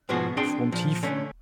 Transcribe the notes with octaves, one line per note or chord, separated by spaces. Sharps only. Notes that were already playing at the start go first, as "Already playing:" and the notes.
G#2 B2 F3 B3 F#4 G#4
C4 D4 G#4 G5 C6
A#2 F3
D3 A3 C#4